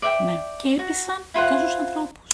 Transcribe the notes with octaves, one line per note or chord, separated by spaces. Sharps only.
D5 E5 F#5 G5
F#4
E4 F4 C5 F#5